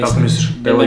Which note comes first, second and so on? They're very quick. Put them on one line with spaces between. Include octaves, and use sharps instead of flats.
A#2 F#3 D#3 E3